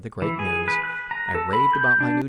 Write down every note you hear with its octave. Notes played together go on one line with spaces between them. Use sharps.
E3
G#4
B4
F#6
A#5
A4
B5
G6
D4